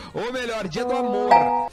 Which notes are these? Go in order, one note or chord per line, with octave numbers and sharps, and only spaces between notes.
B3
F5 G#5 A#5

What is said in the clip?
Ou melhor, dia do amor.